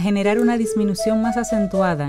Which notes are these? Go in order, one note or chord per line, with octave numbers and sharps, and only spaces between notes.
G#4
A4
E5
F#5
E5
D5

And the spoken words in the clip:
generar una disminución más acentuada